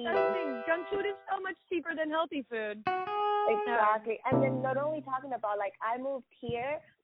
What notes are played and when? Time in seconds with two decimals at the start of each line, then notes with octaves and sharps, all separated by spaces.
0.12 G4 B4 E5
2.87 F#4
3.07 G#4
4.32 C3 A#3 D4 E4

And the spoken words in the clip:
That's the thing. Junk food is so much cheaper than healthy food. Exactly. Um, and then not only talking about like I moved here